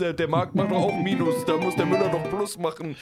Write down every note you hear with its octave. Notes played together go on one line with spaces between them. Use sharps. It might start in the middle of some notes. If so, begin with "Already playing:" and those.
G#3
F5
G5
C4
B4
D#4
G5
D3
E5
D#3
G4